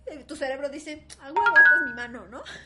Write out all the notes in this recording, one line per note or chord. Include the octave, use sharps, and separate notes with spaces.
A#5
F6
G#6
F#6